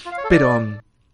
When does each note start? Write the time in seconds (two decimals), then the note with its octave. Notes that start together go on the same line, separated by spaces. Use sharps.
0.06 F4
0.12 F5
0.18 C#5
0.24 A4
0.30 D5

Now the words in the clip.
Pero,